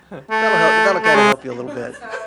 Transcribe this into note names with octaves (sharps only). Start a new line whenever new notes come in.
A3
A3
G#3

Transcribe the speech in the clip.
That'll help. That'll kind of help you a little bit